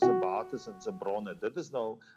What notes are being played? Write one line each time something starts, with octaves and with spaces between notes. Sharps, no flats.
F#4